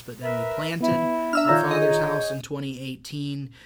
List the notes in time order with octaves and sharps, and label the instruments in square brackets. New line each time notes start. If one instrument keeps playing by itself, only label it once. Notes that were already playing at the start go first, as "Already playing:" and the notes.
[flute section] A#4 B4 E5
[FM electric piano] B3 [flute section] E4
[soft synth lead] D4 [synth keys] E5 E6 F6 [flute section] A#5
[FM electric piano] D#3 F4 A#5 [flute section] C#5 G6 [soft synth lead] D5
[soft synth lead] G#4 [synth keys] D#5